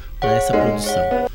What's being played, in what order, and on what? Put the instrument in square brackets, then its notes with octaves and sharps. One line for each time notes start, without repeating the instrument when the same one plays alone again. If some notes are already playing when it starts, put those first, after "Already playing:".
[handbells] G#4 C#5 F#5
[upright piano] G#3 [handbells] D#4
[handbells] G#4 C#5 F#5
[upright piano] B3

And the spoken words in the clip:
para essa produção.